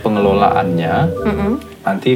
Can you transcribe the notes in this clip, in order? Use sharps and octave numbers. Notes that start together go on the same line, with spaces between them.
E2 D#3 A3 B4
A2 E3 G3
F#2 D#3 G3
D#2 D#3 A3 G4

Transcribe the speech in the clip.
pengelolaannya nanti